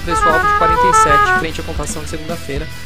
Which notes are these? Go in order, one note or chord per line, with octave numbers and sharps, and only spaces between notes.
A4
G#4
F#4
G#4
A4
B4
A4
G#4
F#4